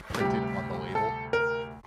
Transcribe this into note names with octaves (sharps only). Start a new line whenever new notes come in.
D2 C3 G3 G4
A4
A#4